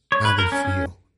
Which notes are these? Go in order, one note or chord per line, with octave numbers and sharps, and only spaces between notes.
C#5
B4
A#4
C#4
C#4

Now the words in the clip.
how they feel